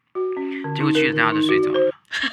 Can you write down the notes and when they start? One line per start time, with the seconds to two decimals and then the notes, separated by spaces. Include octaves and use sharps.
0.15 F#4
0.37 C#4
0.64 D3
0.80 D#4
0.95 A#4
1.10 D#3
1.32 D#4
1.49 F#4
1.63 D5
1.74 C5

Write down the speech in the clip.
结果去了大家都睡着了，